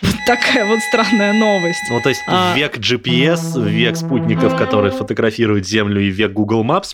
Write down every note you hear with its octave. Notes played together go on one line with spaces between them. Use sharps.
G#5 B6
E3
C4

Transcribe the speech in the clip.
Вот такая вот странная новость. Ну, то есть А- век GPS, век спутников, которые фотографируют Землю, и век Google Maps